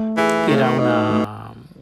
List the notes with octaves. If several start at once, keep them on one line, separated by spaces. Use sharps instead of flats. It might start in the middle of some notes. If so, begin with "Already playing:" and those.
Already playing: A3
E3 G#4
D#3 A3
C#3
D#3
B2 D#4
A3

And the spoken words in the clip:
que era una,